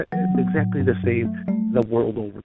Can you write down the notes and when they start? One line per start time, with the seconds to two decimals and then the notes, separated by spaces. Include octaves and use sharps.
0.12 E3 F#3
0.35 B3
0.58 A2
0.80 G2
1.04 G2
1.25 A3
1.48 G3 A3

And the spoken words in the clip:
exactly the same the world over.